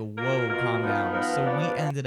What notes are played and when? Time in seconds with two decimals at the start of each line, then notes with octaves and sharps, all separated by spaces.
0.18 B2 A#3 F4 A#4
0.49 B2 A#3 F4 A#4
0.81 F3 B3 D#4 A#4
1.12 F3 B3 D#4 A#4
1.43 F3 B3 D4
1.75 F3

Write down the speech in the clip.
whoa, calm down. So we ended